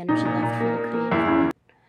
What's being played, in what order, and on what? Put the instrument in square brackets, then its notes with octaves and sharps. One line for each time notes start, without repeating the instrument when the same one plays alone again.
[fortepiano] A#2 [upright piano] D#4
[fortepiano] A#2
A#2
A#3
A#3
A#3
[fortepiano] E2 [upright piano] E4
[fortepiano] C#3 [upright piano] E4